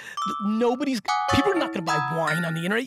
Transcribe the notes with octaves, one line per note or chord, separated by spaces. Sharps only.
D6 E6
F#5 G#5 D6 D#6 F#6
C#5 F#5 C#6 D#6 E6 A6
E4
F#5 A#5 B5 D#6 E6 G#6
F6 F#6 A6 A#6